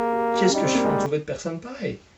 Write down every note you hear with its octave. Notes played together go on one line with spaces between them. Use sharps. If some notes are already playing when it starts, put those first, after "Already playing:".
Already playing: A#3 G4 G#4
G4
G4
C#4
G3 D#4
C4
A#3
G#3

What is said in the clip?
qu'est-ce que je fais entouré de personnes pareilles